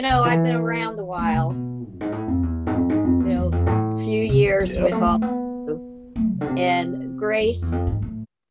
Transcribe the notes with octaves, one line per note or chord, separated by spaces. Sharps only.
C3
E3
A3
C3
B2
F2
G#2
A2
F2
E2
G#2
F2
G#2
F2
E2
E2
F2
A2
C3
D3
F3
F3
A3
A3
B3
A3
C3
D3
C3
F2
E2
F2
G#2
A2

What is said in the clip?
know, I've been around a while. You know, few years Yep. with all of you. And Grace,